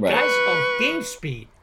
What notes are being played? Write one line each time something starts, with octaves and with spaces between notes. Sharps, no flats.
B4 C#6